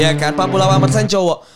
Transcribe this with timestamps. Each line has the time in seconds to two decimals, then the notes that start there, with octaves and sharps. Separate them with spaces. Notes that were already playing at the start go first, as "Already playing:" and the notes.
Already playing: D3
0.36 C3
0.78 C3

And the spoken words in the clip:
Ya kan 48% cowok.